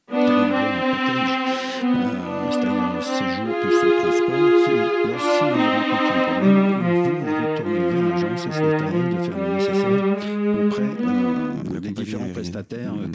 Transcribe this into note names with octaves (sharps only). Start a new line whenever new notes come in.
B3 D4
C4
B3
B3 D4
C4
F4 G#4
F4 G#4
D4 F4
C4 D#4
G3
F3
D#3
F3
D#3
F3
G3
G#3
B3